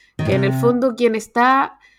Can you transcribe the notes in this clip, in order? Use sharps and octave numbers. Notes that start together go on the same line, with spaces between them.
D#3
A2
C3